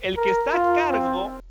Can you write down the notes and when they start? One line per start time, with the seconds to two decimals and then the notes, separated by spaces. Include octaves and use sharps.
0.16 A#4
0.53 F4
0.91 C4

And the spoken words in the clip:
el que está a cargo